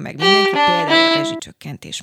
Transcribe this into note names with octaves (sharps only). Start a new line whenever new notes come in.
G4
D4
E4